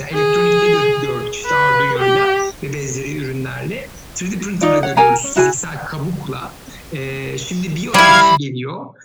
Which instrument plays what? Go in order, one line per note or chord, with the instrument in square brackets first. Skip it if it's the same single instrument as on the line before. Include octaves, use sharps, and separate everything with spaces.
[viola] G#4
B4
G4
[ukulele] D#4 F4 D5
C#5 F#5
A#4 G#5 A#5
C#4
E4 F#4 G#4 G#5
[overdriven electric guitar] C2 B5 [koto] G3 E4 [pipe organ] F5 G#6